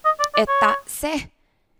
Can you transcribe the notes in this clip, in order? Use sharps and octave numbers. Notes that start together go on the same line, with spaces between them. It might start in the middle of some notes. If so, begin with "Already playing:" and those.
D#5
D5
D5
C#5